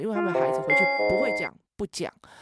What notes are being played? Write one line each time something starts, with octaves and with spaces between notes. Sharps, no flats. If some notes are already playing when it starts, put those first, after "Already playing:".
F4
C3
C#4 C7
G#2